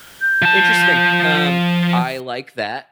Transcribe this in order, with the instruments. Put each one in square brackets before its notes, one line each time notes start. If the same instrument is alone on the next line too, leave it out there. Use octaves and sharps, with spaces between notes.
[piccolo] G6
[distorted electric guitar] F3 A5